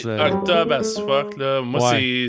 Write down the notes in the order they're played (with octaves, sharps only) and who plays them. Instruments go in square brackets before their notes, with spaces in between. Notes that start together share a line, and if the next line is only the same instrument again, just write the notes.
[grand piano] G3
F#3
G3
G3
A3
A#3
A3
G#3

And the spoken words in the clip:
c'est octobre as fuck, là. Moi, Ouais.